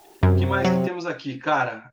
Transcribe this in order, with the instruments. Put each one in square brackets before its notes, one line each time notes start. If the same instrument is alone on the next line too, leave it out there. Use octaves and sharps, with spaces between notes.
[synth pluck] F#2 [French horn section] C3
[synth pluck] F#3